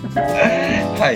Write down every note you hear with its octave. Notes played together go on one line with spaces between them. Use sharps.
D4 G#4 D5 F5
F3 E5 G#5
G#3 B3 D4 G#4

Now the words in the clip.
はい。